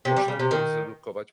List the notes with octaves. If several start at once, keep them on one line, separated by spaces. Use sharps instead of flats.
C3
G3
C#3
C3
D#3